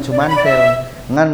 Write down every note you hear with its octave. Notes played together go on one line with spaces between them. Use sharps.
D5
C#5
B5
D5
E5